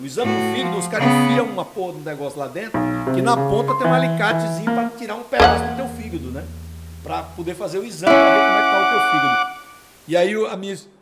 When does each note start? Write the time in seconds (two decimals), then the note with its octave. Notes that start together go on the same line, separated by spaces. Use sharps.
0.22 A2 F#4
0.61 F3
0.96 C#3 B3
2.74 B1
3.07 C3
3.36 C#3
3.68 C6
3.84 E3
4.30 E3
4.67 A#3
5.40 E2 A#3 D#5 F#5
8.07 C#4 E4 F#5 D6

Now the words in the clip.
O exame do fígado, os caras enfiam uma porra do negócio lá dentro, que na ponta tem um alicatezinho para tirar um pedaço do teu fígado, né? Para poder fazer o exame para ver como é que tá o teu fígado. E aí a minha,